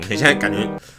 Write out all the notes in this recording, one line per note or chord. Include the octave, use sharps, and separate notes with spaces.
D#3
G3 B3
D#3
G3 B3